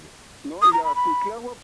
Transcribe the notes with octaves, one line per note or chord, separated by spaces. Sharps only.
D#6
A#5
B5
B5